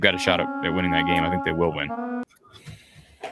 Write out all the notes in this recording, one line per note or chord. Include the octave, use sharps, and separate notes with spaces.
C#4
C4
C#4
A#3
B3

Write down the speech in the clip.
got a shot at, at winning that game. I think they will win.